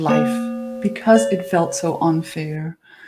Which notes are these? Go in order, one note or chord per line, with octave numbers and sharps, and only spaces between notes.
A#3 C5
C#5